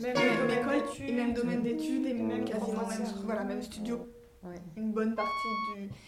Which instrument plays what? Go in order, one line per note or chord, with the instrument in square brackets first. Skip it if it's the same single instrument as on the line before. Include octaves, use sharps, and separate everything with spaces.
[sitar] F4 A#4 C#5
[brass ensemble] D#4
A2
G3
G3
B3
F2
[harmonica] C#6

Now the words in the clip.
même, même école, et même domaine d'études, et même quasiment même, voilà, même studio. Une bonne partie du.